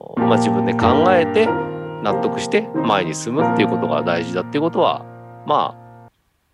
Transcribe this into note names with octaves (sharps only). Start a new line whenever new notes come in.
A#2 F3 A#3 G4
G2 G3 A#3 G4
D#3 C4 F4 A#4
C3 F3 A#3 G4 C5
D#3 C4 D#4 C5
A#2 F3 C4 F4 A#4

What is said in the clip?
まあ自分で考えて、納得して前に進むっていうことが大事だっていうことは、ま